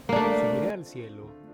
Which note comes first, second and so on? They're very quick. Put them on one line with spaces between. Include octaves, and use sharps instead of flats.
A#3 D4 A3